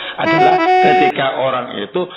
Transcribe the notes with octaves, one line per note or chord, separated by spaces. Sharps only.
E4
F#4
F#4
E4
F#4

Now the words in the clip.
adalah ketika orang itu